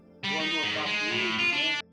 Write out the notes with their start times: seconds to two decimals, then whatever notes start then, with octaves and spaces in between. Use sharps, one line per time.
0.24 G3
0.40 D#4
0.63 G#2
0.86 G#3
1.11 A2
1.38 F4
1.53 D4